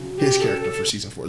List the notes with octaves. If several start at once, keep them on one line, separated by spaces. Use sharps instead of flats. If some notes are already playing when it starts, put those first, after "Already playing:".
Already playing: C#3 F#3 C#4
G4
A4
A4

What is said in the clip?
his character for season four.